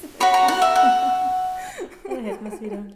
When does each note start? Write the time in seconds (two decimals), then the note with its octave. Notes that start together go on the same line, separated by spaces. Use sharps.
0.20 F#4 C#5 B5
0.34 A#5
0.48 F#5
0.62 E5
0.76 F#5